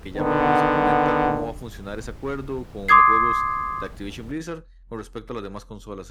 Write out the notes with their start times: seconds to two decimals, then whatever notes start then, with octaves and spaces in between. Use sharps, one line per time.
0.16 D3 D#3 B3
2.88 C6 D6 D#6 G#6 C7